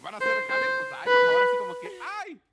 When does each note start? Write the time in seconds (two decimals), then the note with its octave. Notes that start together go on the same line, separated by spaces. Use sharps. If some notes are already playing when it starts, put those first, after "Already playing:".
0.21 C5
0.50 C5
1.07 B4